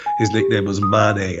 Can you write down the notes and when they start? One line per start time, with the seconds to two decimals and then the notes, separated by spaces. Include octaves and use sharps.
0.06 G#5
0.40 G4
0.82 D#6
1.00 F5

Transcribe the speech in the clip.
his nickname was Mane.